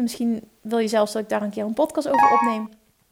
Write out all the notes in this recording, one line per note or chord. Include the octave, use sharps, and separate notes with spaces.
G#5 A#5 C#6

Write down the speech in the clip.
Misschien wil je zelfs dat ik daar een keer een podcast over opneem.